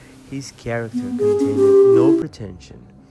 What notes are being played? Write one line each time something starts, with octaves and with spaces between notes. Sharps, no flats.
B3
G#4
C#4
G4
E4